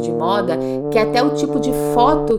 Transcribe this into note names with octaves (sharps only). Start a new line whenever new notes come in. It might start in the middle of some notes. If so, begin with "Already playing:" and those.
Already playing: A#2
C3
D3
D3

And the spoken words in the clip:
de moda, que até o tipo de foto